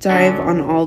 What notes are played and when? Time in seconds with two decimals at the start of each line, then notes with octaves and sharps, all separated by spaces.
0.09 D3 F#3 C#4 D4